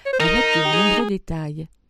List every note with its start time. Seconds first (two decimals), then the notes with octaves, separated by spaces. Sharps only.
0.06 C#5
0.13 C5
0.20 D#4 A#4
0.65 G4
0.73 G#4